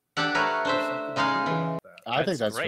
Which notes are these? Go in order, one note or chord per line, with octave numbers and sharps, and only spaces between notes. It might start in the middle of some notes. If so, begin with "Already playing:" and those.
D4 G4 A4 F#5
A3 A#4 B4 C#5
D4 C5 E5
C#3 G#3 D#4 G#4 F5
E3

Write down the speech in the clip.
I, there's something cool about that I think That's that's great.